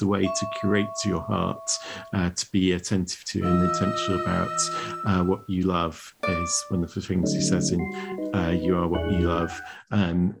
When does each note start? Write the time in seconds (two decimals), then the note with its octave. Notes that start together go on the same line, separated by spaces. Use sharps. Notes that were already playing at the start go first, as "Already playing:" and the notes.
0.23 E5 C#6
3.42 E3 F4 D#5 E6
6.23 D5
7.23 D3 F#3 G3 A3 C#4 D#4
7.79 G3 F#4 C6
8.18 D#4 B4
8.95 E2 D4 E4 G#4 C#6 F#6
9.40 F#5 G5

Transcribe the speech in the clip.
a way to curate your heart, uh, to be attentive to and intentional about uh, what you love. Is one of the things he says in uh, "You Are What You Love," um,